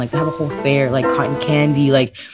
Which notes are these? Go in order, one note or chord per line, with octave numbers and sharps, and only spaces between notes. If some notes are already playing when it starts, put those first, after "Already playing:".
E4 B4 F5 C6
G3
A3
C4 E4 B4 F5 C6
B3
A3
B3
A3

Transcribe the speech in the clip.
like they have a whole fair like cotton candy like